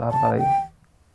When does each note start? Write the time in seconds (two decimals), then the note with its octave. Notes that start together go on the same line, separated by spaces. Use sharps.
0.11 A5
0.38 G5